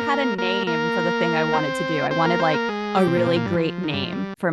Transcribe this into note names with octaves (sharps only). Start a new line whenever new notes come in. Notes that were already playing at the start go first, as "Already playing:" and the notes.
Already playing: A#3 A#4
A#3 A#4
A#3 A#4
C4 C5
C4 C5
A#3 A#4
C4 C5
A#3 A#4
G#3 G#4
G3 G4
C3 C4
A#2 A#3
C3 C4
A#2 A#3
G2 G3
F3
D#3
G2 G3
F3
G3